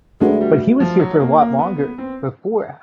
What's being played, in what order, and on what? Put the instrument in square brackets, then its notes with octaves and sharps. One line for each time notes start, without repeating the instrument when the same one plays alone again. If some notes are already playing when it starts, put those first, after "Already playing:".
[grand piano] G#3 [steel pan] A3 D4 F#4 B4
[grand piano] G3
F3
F#3
A#3
A#3
B3
B3
C4